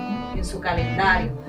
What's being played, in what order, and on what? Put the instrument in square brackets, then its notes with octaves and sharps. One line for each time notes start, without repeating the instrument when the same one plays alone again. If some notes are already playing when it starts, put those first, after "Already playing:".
Already playing: [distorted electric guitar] B3
[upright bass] B2
[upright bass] A#2 [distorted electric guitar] B3
[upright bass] A2 [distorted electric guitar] A3
[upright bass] C3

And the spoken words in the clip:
en su calendario.